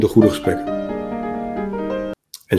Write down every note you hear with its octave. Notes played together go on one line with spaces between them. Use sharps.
D4 D5
D4 F5
G3 D#5
A#3 G#4
A#3
G#4
A#3
G3 G#4
A#4
D#4
C5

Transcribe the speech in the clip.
de goede gesprekken. En